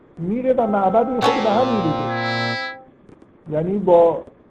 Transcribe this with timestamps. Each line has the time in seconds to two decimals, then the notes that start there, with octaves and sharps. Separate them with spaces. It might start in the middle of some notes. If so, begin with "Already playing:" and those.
0.60 C4
1.22 A#2 B3 C#4 A4
2.10 E4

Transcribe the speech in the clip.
میره و معبد خود به هم میریزه. یعنی با